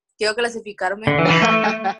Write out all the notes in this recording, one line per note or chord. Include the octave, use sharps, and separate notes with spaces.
D3
E3
E3
A3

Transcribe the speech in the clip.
Quiero clasificarme.